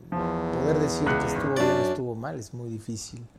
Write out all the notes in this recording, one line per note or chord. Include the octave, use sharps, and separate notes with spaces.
E2 F3
C#2 F#6 C#7
G#1
F#2 C#4 D4 D5